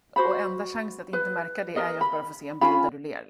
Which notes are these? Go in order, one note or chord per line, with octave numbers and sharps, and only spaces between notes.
F#4 C5 B5
B4
A#4 D#5
B5
C#4 F4 G#5 B5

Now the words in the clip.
Och enda chansen att inte märka det är ju att bara få se en bild där du ler.